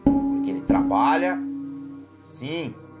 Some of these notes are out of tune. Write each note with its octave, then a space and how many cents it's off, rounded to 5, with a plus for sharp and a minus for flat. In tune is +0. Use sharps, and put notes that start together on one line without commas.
C#4 +0
C#4 +5